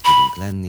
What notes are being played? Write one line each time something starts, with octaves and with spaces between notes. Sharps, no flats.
B5